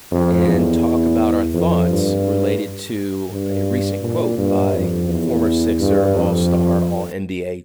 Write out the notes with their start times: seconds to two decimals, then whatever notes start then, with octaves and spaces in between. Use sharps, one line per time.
0.11 F2
0.47 E2
1.53 F2
1.90 G2
3.31 G2
4.02 A#2
4.38 G2
4.74 F2
5.09 E2
5.81 G2
6.15 F2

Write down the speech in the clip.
and talk about our thoughts related to a recent quote by former Sixer All Star, All NBA